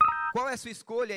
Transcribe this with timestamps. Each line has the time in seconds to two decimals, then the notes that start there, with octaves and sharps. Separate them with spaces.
0.01 D#6
0.05 E6
0.08 A#5
0.12 G6